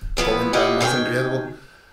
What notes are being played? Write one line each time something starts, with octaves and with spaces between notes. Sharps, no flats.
E2 F3 B3 E4
E4 F4 G4 C#5 D#5 F#5
B2 D#3 C5 G5 G#5